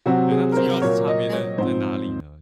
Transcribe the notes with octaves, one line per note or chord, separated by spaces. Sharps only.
C3 F#3 C4 F#4
G#4
A#4
C5
A#2 F#3 A#3 C#5
D#5
C#5
G#2 F3 C4 C5